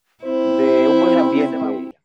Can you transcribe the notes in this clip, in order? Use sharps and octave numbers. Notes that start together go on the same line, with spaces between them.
C4 E4 C5